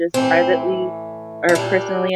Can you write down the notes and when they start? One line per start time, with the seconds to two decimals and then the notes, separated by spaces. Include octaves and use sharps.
0.14 A2 E3 A3 C4
1.49 E4
1.55 A#2 G3 D4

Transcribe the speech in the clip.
us privately or personally,